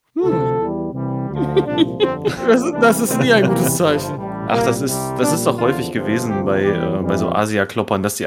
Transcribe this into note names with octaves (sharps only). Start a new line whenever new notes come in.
D2 C3 F3 A4
E2 E3 G3
C2 C3 E3 G3
D2 D3 F3
C2 A#2 F3 D4
G1 F2 D3 C4
A#1 A#2 F3 C4
C2 C3 E3 D4
C2 C3 E3 G3 C4
E2 C3 E3 G3 A#3
G1 G2 F3
A1 A2 G3
C2 A#2 G3 A#3
C2 C3 G3
A#1 A#2 G3 D4
E2 D3 F3 F4
G1 F2 C3 F3
D2 C3 F3 G4
E2 E3 G3 G4
F2 E3 G3